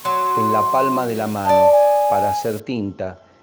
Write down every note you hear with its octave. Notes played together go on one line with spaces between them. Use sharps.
F#3 C6
D5 D#5 A5
G#5